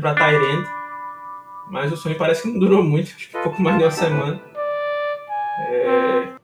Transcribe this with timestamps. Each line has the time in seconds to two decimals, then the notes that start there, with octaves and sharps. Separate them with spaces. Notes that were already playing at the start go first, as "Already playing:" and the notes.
0.17 D4 B5 D6
3.34 F4 A4 B4 D#5
3.52 A5
3.66 D2 G2 F4 A5
3.81 D5 G5
3.97 B3 D#4 G4 A5 E6
4.10 A2 C3 B4
4.57 D5
5.30 G#5
5.86 C4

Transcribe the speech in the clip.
para Tyrande, mas o sonho parece que não durou muito, acho que pouco mais de uma semana. É,